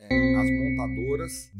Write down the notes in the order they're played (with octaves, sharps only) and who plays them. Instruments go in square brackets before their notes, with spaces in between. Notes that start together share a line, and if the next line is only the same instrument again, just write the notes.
[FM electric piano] B1 B2 C4 B6 C#7